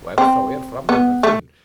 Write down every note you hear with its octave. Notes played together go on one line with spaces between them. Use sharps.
C4
B3
A3